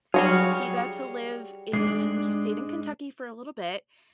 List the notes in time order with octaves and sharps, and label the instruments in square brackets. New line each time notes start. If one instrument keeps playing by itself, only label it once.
[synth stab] F#3 F6 [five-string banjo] G3 F#4 G#4 [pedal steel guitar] C#5 F5
[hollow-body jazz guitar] G#2 [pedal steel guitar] G#3 D4 [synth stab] C7